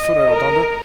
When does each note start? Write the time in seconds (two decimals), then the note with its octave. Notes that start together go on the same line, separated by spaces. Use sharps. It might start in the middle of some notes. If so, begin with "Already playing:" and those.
Already playing: D#5
0.30 A#4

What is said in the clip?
förödande